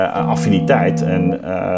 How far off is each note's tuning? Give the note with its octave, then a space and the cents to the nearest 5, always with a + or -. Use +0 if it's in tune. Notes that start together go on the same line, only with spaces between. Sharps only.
E3 -30 A#3 +0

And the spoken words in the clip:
affiniteit. En,